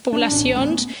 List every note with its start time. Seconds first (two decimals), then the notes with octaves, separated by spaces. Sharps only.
0.13 D4
0.32 A1 C#4 D4
0.56 A3 B3 C#4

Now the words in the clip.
poblacions